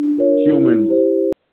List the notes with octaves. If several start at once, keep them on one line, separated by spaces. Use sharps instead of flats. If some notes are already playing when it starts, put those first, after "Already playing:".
Already playing: D4
F4 A#4 C#5
E4
G4 C5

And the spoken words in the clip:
humans,